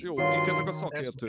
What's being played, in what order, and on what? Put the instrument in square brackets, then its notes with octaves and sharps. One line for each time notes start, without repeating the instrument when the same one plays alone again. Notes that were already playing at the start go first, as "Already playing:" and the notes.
[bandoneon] G2 F4 [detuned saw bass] D#3 [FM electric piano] F#4 C#5 F5 [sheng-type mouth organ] C6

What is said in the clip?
Jó, kik ezek a szakértők?